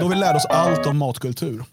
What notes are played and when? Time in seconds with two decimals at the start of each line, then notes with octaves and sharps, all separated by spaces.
0.12 G5
0.25 F#5
0.36 F5
0.50 C3 D5 E5
0.66 E2 C#5 D#5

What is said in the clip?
då vi lärde oss allt om matkultur.